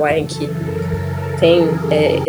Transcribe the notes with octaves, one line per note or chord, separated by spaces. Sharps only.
F#2 C#3 E3 A4
A#4
A4
G#4
G4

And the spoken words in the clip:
Wai em que tem é,